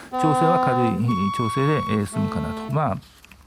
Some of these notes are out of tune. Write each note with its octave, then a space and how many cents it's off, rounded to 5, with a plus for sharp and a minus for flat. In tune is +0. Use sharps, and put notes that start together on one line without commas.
C4 -45
C#6 +15
A3 +0